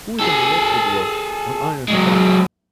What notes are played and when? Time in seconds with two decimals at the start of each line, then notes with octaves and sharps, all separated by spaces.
0.20 G#4 A4
1.88 F#3 G#3